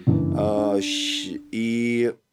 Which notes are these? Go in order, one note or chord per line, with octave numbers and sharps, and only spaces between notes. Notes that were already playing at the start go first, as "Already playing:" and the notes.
F#1 G2 E3
D4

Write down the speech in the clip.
Uh-huh. І